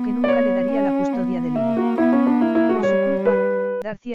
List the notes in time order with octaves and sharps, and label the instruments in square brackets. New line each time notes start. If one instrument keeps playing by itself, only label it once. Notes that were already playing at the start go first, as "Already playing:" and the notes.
Already playing: [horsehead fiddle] B3
[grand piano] D5
C#5
[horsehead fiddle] C#4
B3
[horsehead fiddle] A#3 [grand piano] E5
[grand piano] F#4
[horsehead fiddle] B3 [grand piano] E4
[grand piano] C#4
D4
[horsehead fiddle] A#3 [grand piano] E4
[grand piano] E4
F#4
[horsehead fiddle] G3 [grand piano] C#5
[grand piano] B4